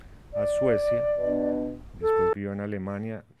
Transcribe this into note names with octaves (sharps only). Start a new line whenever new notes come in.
D5
B2 B3 D4
A4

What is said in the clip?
a Suecia. Después vivió en Alemania.